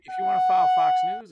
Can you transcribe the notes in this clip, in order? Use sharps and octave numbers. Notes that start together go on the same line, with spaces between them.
F#5